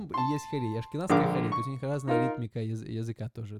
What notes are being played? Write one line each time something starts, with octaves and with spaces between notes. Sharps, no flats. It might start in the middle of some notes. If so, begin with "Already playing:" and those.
A5 C6
A#1 D3 G#3 A#4 F5 D6
C#6
D#4 F4 A#4